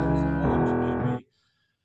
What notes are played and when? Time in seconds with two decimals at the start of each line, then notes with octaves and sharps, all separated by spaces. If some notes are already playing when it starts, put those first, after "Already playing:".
Already playing: C#2 C#3 E3
0.44 E1 E2 E3
1.00 B2